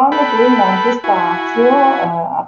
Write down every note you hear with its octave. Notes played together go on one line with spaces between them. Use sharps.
A4 B4 G5 B5
E4 F#4 G#5